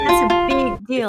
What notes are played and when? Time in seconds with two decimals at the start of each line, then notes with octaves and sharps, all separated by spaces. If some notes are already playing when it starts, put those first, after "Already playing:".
Already playing: A5
0.09 F4
0.30 F4
0.50 F4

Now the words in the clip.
Like that's a big deal.